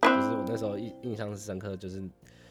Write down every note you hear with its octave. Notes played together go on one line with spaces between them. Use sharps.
C4 D4 E4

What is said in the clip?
就是我那时候印印象是深刻，就是